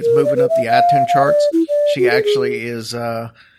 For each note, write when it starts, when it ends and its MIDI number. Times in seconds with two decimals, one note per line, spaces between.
0.01 0.23 70
0.25 0.34 74
0.36 0.47 71
0.49 0.62 76
0.68 1.07 77
1.08 1.23 77
1.25 1.49 74
1.53 1.63 64
1.69 1.93 74
1.99 2.10 66
2.11 2.21 69
2.24 2.56 68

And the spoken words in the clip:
It's moving up the iTunes charts. She actually is uh,